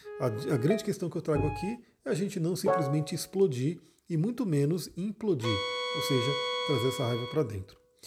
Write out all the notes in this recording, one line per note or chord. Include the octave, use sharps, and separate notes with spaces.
G#4
E5 A#6 D7
G#1 G2 B2 G#5
A4 C#5 F#5
B4 C#6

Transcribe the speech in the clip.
A, a grande questão que eu trago aqui é a gente não simplesmente explodir e muito menos implodir, ou seja, trazer essa raiva para dentro.